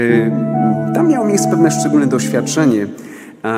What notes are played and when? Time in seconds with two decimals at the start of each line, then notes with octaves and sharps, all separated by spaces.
0.08 D3 A3 E4 G5
0.31 E5
0.53 D3 A3 E4 F#5
0.99 D3 A3 E4
1.44 D3 A3 E4 F#5
1.90 D3 A3 C4
2.35 D3 A3 C4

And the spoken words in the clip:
tam miało miejsce pewne szczególne doświadczenie,